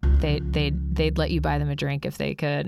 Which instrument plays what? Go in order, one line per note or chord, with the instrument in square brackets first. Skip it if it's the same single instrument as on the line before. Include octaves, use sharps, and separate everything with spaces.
[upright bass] C#2 F3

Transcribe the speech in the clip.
they, they, they'd let you buy them a drink if they could.